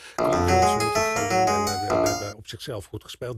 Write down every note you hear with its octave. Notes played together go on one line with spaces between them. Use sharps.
A#1
F2
F#3
G#3
G#4
A3
A#3
F#3
G#3
F#5
A#1
F5